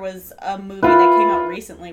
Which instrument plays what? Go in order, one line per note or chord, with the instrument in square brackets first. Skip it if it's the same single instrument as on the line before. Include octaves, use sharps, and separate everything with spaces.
[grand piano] E4 F4 [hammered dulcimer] B4